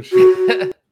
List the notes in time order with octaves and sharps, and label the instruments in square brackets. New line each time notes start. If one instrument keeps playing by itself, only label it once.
[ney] F#4